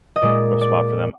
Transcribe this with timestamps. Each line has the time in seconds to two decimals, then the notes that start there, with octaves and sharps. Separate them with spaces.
0.16 D#5
0.22 A#2 G#3 D5
0.61 D5